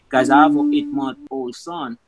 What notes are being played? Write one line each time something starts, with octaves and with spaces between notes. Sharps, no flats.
D4